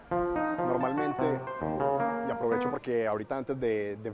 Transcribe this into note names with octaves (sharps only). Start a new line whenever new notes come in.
F3
D#4
F3
A5
F#4
C3
C5
D#2
C#3
A#3
B3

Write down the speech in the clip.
Normalmente, y aprovecho porque ahorita antes de,